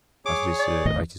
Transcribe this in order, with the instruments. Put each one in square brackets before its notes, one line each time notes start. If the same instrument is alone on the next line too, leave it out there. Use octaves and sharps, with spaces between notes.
[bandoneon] G#4 C#5 [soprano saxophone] D6
[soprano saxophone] D5
[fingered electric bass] G#1 D#2 A2 [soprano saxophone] D#5